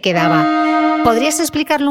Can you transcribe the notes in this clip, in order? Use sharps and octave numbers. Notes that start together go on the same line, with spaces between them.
D#4 F5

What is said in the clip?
quedaba. ¿Podrías explicarlo